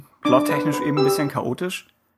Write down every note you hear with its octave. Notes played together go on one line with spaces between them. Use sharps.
D4 D6
B4
B4
G4 E6